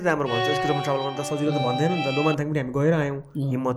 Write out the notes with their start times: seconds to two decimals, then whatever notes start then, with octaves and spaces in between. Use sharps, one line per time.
0.27 F#4 C#5
0.66 G5
1.14 D4
1.50 G5
1.91 E5 G5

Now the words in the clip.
त राम्रो भन्छ? स्कुटरमा ट्राभल गर्नु त सजिलो त भन्दैन नि त। लोमान्थाङ पनि हामी गएर आयौँ। हिम्मत